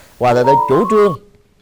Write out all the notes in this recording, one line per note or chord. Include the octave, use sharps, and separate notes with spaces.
E4 A4 D5 A5
A#5
B5
C6
C#6